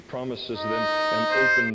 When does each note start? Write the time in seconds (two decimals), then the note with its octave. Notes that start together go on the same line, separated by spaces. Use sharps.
0.56 D#4
1.31 C5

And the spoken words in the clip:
promises them an open